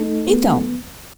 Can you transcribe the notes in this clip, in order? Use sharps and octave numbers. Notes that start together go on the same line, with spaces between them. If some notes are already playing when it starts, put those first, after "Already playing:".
Already playing: A3 D#4 A4
B3